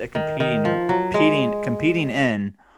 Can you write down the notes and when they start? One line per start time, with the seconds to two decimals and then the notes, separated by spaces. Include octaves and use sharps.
0.15 D#3
0.40 D#3
0.65 F3
0.89 F#3
1.14 G#3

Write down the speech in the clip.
at competing competing competing in